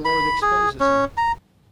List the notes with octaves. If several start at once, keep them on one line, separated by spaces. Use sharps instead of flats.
B5
G#4
C#4
A#5